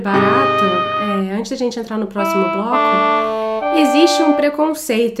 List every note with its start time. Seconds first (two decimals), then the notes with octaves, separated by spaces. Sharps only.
0.13 G#2 C3 D#5
2.18 E4
2.73 A3 D4
3.62 D4 G5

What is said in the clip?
barato, é, antes da gente entrar no próximo bloco, existe um preconceito,